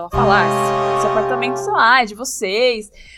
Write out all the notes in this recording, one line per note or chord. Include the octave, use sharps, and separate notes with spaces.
C3 G#3 A3 C#4 F4 G4 C#5 D#5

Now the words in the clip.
Ela fala, ah, esse apartamento, sei lá, é de vocês.